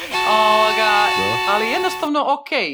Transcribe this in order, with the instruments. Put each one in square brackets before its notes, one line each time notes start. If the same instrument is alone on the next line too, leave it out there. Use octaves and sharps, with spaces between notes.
[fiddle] F#4 A5